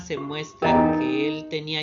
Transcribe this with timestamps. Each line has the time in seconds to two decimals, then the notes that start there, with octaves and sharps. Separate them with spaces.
0.17 G4
0.62 E2 G4 A#4 D#5 A#5
0.75 D#4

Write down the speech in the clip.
se muestra que él tenía